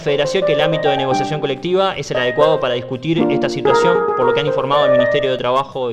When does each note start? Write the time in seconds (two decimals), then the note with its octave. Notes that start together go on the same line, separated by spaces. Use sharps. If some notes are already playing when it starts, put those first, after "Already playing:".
0.08 C5
0.25 C5
0.42 D5
0.60 C5
0.72 D#5
0.86 G5
0.98 G#5
1.11 G3 D4 G4 G5
2.15 D#5
2.41 C5
3.18 A#3 D4 F4
3.65 G#4
3.70 A#4
3.83 A#4
3.95 G#4
4.08 G#4
4.22 A#4
4.47 C5
4.73 D5
4.81 D#5
4.88 D5
4.99 D#5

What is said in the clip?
Federación que el ámbito de negociación colectiva es el adecuado para discutir esta situación, por lo que han informado el Ministerio de Trabajo